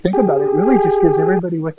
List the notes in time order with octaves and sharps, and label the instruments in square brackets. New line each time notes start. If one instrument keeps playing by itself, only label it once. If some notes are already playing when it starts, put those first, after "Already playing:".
[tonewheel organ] G4 G#4